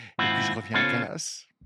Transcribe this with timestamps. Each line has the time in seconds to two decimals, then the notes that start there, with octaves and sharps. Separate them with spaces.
0.19 D#2 G#2 C4 E4 F4 F#5
0.74 C#3 B3 C#4 F4 A4 C5